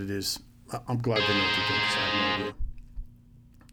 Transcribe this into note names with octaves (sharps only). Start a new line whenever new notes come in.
G#4 C5